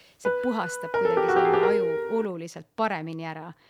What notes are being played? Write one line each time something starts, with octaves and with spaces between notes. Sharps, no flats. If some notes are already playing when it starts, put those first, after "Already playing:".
B4
A#4
A4
G4
F#4
G4
G#4
G4
A#4